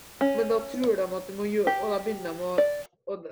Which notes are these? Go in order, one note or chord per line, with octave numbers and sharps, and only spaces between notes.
C#4
G4
D5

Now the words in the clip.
Men da tror de at du må gjøre Og da begynner de å, å